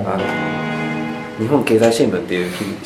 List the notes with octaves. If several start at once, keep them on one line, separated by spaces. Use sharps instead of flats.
D#2 D#3 G#3 G#4 B4